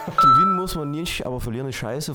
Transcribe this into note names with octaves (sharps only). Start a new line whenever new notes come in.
E6